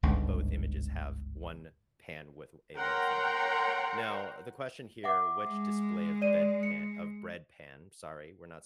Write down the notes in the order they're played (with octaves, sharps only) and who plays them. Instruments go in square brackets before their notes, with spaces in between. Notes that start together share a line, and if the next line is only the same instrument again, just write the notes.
[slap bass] G1 C#2 G#2 D3
[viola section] A#4 C#5 F#5 G5 A#5 C6
[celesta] E5 F#5 D6
[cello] G#3
[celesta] D5 D#7
C#7